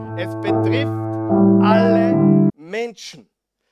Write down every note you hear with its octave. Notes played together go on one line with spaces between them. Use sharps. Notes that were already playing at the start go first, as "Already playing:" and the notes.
Already playing: A2 A3
A2 A3
A2 G3
E4
D3 G3